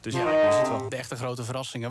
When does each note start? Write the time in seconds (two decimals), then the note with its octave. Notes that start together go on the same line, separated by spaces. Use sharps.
0.15 F3
0.25 D#3 D#5
0.44 D3
0.62 C3